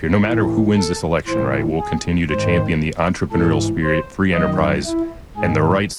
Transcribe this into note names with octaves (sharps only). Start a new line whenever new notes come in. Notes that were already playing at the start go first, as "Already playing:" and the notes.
A2 E3
A4
A2 E3 C5
G#4
G#2 D#3 C5
G#2 E3 A4
C5
F#2 D#3 D#5
E4
G#2 D#3 G#4